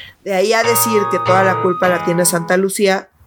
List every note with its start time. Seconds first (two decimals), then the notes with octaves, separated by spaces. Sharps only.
0.64 A#2 C#5 D#6
1.26 A#2 D3 E3
1.83 E3 F3 G#3